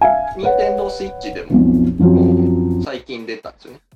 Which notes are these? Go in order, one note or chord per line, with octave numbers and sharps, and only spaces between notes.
E5 F5 G#5
B4 C#5 F#5
B1 F2 B2 F3
F#2 F3 F#3 C4